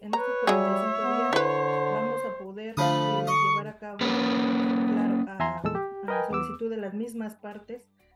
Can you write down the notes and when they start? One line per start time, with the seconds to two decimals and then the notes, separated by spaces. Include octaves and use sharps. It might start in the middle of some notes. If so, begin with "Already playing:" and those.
0.13 B4 C#5 A#5
0.47 F#3 G3 G#4 E5
1.00 B3
1.33 D3 E4 B4 C5
2.77 D3 F3 A3 B5 D#6
3.27 D#5 C#6
4.01 A#3 C#4 B4
5.39 E2 E5 G#5 A#5 C6
5.63 E2 A#2 G#3 A4 E6
5.75 G4
6.08 A#4 B4 D#5 G5 G#5
6.30 E2 B3 D6 E6